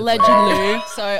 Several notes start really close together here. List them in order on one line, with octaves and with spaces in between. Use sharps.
C#6 E5 D#5 B5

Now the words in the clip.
allegedly. so